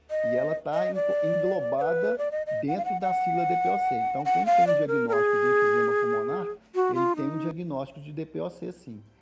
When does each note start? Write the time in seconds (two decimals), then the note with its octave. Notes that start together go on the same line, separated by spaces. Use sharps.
0.11 D#5
0.73 D#5
0.95 D5
1.77 D5
1.81 B4
2.18 D5
2.32 D#5
2.47 D#5
2.68 F#5
2.78 F5
2.85 F#5
3.01 F#5
4.25 F#5
4.46 F5
4.67 D5
4.88 A#4
5.09 A#4
5.13 G#4
6.75 F#4
6.95 F4
7.16 D#4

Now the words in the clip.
e ela está englobada dentro da sigla DPOC. Então, quem tem um diagnóstico de enfisema pulmonar, ele tem um diagnóstico de DPOC sim.